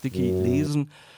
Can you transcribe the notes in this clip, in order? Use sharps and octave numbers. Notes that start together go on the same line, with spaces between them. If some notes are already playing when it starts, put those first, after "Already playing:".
F#2